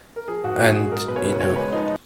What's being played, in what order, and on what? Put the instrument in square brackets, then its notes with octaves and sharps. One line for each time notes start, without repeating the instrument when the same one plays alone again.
[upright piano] A#4
F3 G#4
G#2 F#4
A#1 F#4
G#3 G#4
F#3 A#4
B2 B4
C#5
C#2 B4
B4
C#2 C#5
G#3 B4
F3 D#4